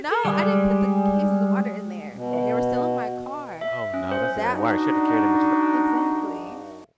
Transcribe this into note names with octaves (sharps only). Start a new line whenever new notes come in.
G3 G#3
B2
E5
C#4
C5
D4 D#4 F#4